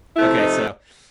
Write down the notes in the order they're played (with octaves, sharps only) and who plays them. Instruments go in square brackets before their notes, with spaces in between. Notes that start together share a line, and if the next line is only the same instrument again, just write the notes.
[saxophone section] C3 F3 A3 E4
D#4